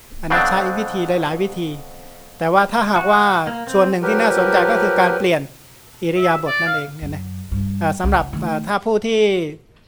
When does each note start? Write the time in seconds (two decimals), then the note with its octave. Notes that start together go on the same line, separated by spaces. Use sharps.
0.30 F2 B2 F#3 C4 D4
2.96 F#4
3.47 A#3
3.67 C4
4.02 F3 F#3 G4 A#4 B4
6.16 E5
6.47 D5
6.67 F5
7.02 F#2
7.51 G2
8.04 C#2 C#4
8.21 E4
8.33 D#3 A3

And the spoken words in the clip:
อันนะใช้วิธีหลาย ๆ วิธีแต่ว่าถ้าหากว่าส่วนหนึ่งที่น่าสนใจก็คือการเปลี่ยนอิริยาบถนั่นเองเนี่ยนะสำหรับถ้าผู้ที่